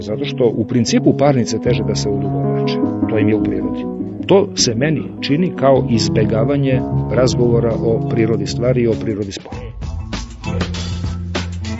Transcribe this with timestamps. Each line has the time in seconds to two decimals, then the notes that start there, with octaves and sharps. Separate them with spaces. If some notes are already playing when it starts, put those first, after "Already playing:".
Already playing: G#3
0.09 C#3
0.28 B3
0.49 B3
0.68 B3
0.87 C#3
1.08 G#3
1.26 B3
1.46 B3
1.66 C#2
1.85 C#3
2.05 C#3
2.24 C#3
2.44 G#3
2.63 B3
2.82 G#2
3.02 G#2
3.21 G#2
3.41 G#1
3.61 B3
3.80 F#3
4.00 G#2
4.20 G#2
4.38 F#3
4.58 G#1
4.77 F#3
4.97 G#2
5.17 B3
5.36 F#3
5.55 B3
5.76 C#2
5.94 E3
6.14 C#2
6.33 C#3
6.53 C#3
6.73 C#2
6.92 C#2
7.11 E3
7.31 C#2
7.50 C#2
7.71 E3
7.90 C#3
8.09 E3
8.28 C#3
8.48 C#2
8.68 C#2
8.87 C#4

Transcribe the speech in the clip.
Zato što u principu parnice teže da se udugovlače. To im je u prirodi. To se meni čini kao izbegavanje razgovora o prirodi stvari i o prirodi spora.